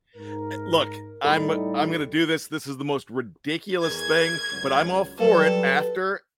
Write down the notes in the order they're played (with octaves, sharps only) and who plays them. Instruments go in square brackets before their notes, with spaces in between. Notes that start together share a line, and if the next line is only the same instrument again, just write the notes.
[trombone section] G#2 A#4
[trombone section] A2 G3 D#4 [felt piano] A4 B5
[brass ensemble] E2 G#4 A#4 [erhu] G#6
[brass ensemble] C#2 G2 F#3
[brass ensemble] F#3 G3 [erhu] A4 [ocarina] B4